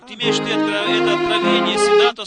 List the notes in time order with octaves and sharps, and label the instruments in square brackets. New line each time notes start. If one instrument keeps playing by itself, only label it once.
[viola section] D#3 G#3 C4 G#4
D#4
D#3 C4 F4
F3 G#3 C4
G#4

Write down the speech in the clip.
имеешь ты это откровение, если да, то